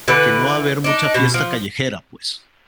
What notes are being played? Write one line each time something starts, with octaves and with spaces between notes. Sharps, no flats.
D3 E3 B4
D4 D#4
B2
F3